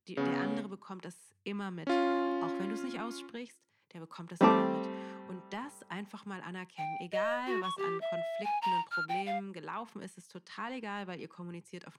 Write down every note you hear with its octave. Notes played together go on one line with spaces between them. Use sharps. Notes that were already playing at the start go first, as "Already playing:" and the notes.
C#3 B3 C#4
C#4 F4
G3 A3 C4 A5 D6
G5
D#5
F#4
C#6
G4
E5
G#5
A#5
F6
G5
F5